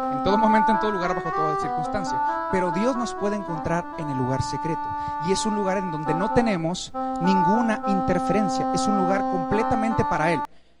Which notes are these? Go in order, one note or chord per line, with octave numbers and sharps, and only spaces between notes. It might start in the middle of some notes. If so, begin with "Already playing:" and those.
Already playing: C4
D4
E4
F#4
F#4
G4
B3
C4
D4
E4
D4
D4
E4
F#4
E4
E4
D4
C4
D4
D4
E4
D4
C4
D4
C4
C4
D4
C4
C4
D4
C4
D4
D4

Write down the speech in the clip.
En todo momento, en todo lugar, bajo toda circunstancia. Pero Dios nos puede encontrar en el lugar secreto. Y es un lugar en donde no tenemos ninguna interferencia. Es un lugar completamente para Él.